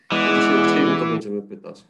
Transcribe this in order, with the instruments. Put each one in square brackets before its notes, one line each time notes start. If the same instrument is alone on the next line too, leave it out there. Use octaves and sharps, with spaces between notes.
[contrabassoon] E2 [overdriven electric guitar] E3 [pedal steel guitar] G#3 [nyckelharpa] F#5 D6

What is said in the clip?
Dzisiaj, dzisiaj my to będziemy pytać.